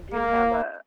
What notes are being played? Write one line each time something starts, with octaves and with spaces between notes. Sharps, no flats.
A#3